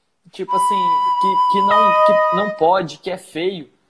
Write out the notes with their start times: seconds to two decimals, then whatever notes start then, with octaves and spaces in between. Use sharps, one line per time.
0.49 B5
1.70 D#5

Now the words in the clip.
tipo assim, que, que, não, que não pode, que é feio.